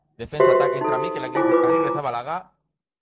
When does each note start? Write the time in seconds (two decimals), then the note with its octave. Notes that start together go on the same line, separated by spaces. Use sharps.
0.40 F#4 G4 B4 C5 E5 C6
0.81 D#4 A4
1.35 E4 F4 C5 G#5 D6
1.49 F4 B4 D6
1.70 A#5